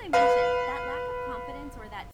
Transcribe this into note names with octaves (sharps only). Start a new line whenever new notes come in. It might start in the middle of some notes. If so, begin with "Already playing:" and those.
B4 F5